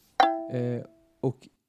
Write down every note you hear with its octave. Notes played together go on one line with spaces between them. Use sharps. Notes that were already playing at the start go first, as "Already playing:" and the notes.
E4 G5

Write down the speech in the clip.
Eh, och